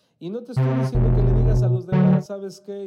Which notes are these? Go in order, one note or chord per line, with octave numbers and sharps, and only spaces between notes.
C3
F1 B2
D3 F#3